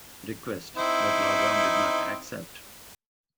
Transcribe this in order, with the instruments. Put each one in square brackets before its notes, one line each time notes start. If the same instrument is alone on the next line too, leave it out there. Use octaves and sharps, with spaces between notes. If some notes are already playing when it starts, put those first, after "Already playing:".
[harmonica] C4 D#4 E4